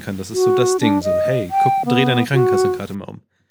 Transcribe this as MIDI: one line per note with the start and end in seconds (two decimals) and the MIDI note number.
0.33 0.77 66
0.80 1.02 62
1.03 1.39 75
1.51 1.82 79
1.85 2.24 59
2.33 2.71 66